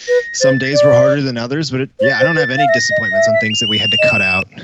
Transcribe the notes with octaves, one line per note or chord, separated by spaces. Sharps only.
B4 A#6
C5 A6
D5
C5
C#5 A6
C5
B4
F5
E5 A#6
D#5
E5
B6
F7
F#7
F7
D#5 E7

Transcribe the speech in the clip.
some days were harder than others, but it, yeah, I don't have any disappointments on things that we had to cut out,